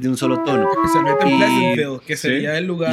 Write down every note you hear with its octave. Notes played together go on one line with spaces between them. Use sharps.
E4 E5
E5
G4 C#5 G5
B5
E4 C#6
B5
G#4 C#5 A#5
G#5
E4 A#5
C#5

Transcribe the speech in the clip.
de un solo tono. Especialmente en Y- Pleasantville, que sí, sería el lugar.